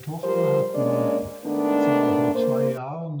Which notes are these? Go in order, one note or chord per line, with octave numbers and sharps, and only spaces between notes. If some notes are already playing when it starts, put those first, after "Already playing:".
F3 G3 G4 A#4 C5
G#3 A#3 C#4 D4 D5
G#2 D#3 A3 B3 D4
A#3 C5